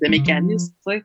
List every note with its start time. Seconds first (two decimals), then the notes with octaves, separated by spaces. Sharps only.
0.09 G#3
0.17 C#3
0.26 F3